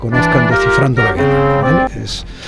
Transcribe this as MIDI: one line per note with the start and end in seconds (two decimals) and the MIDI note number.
0.12 0.48 52
0.12 0.48 62
0.51 0.82 65
0.51 0.82 67
0.51 0.82 70
0.98 1.11 54
0.98 1.11 67
0.98 1.11 70
1.18 1.59 49
1.18 1.59 60
1.62 1.84 60
1.62 1.84 74